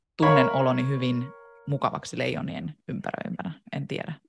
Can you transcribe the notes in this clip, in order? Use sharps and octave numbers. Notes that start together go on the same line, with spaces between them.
A#4 C#5 F5 B5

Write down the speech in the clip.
tunnen oloni hyvin mukavaksi leijonien ympäröimänä, en tiedä.